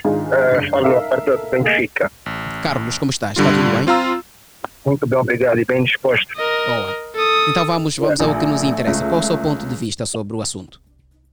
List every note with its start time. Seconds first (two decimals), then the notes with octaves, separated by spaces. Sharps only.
0.05 G#2 D#3 G#3 D4 F4
0.51 F#1 G2 D4 C7
0.83 D#4 A4 A#4 E5 F5
1.62 A3 A#3 G#4 D#5
2.26 A1
3.36 G2 D3 G3 F4
3.87 C4 F4 F5 A#5 E6
6.36 A#4 D#5
7.15 A4 D#6
8.20 A#1 A3
8.87 C#2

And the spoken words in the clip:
uh, falo a partir do Benfica. Carlos, como estás? Está tudo bem? Muito bem, obrigado e bem disposto. Boa. Então vamos, vamos ao que nos interessa. Qual o seu ponto de vista sobre o assunto?